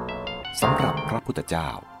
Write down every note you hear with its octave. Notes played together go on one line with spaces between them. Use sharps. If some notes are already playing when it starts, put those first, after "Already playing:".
Already playing: B1 B2 F#3 A#3
E5
F5
F#5
D2 C3 D#3 G#3 C4 F5
F#5
G5